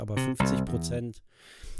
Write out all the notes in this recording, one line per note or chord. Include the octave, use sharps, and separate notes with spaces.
C3
C2
E2